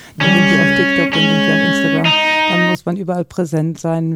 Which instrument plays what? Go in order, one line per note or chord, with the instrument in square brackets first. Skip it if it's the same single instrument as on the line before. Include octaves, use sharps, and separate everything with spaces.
[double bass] G3 [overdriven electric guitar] C#4
[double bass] G#3 [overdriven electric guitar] C#4
[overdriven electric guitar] D#4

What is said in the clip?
Dann hm, sind verstehe. wir auf TikTok, dann sind wir auf Instagram, dann muss man überall präsent sein.